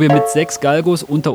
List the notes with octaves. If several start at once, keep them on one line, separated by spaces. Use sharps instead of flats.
A4 C#5 F5